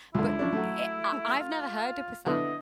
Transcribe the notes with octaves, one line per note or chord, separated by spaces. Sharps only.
C#2 D3 E4
F3 C#4 D4
F#3 A3
F4
D3 B3 E4 D#5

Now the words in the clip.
But it, I, I've never heard of Busan.